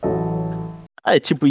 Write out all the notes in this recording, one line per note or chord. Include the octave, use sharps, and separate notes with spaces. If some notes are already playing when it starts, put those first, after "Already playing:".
A1 F#3 A4 D#5